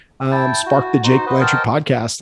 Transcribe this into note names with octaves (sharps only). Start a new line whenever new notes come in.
E4 G5 A5
F#4
D#4 F#4 C5
B4 D#5
A#4 C5 D#5 G5 A5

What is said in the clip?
um, sparked the Jake Blanchard podcast.